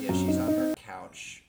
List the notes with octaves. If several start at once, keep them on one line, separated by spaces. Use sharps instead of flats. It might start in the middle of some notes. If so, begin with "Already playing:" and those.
Already playing: C4
F#2
D#4
D#4
C4